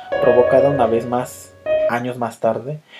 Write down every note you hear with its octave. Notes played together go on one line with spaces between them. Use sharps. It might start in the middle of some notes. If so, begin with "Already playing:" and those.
Already playing: F#5
C#5
D#5
C#5
C#5
C#5
C#5
D#5